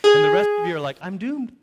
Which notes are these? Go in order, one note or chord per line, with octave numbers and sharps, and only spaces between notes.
G#4